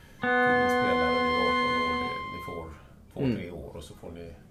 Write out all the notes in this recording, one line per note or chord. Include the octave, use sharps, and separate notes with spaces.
B3 C6